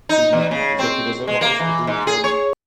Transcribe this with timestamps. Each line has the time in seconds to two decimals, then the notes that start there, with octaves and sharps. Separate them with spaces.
0.09 D#4
0.33 E2
0.51 C#3
0.79 C4
1.27 G#3
1.41 A#3
1.59 E3
1.87 G#2
2.07 G#4
2.24 C#5